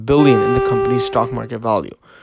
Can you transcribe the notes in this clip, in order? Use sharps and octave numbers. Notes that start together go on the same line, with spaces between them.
G4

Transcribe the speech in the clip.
billion in the company's stock market value,